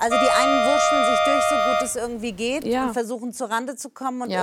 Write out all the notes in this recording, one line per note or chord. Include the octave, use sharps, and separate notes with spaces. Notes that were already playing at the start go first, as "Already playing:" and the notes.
D#5 F5 D6 D#6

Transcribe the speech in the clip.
Also die einen wurschteln sich durch, so gut es irgendwie geht Ja. und versuchen zur Rande zu kommen und Ja.